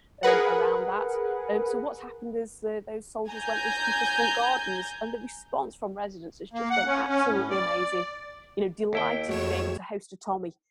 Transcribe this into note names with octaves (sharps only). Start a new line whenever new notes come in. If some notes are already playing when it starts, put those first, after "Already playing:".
G#4 A#4 B4 F#5
G#5 A#5 G6
A#3
F#5
C#4
C#4
A2
D5
D#2 E4 G5
F2 A3 F#4 G#4 C#5 E7